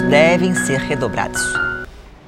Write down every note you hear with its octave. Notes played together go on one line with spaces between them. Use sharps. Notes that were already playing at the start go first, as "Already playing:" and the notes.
Already playing: B2 F#3 G#6
G#6
F#6
F6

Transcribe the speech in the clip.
devem ser redobrados.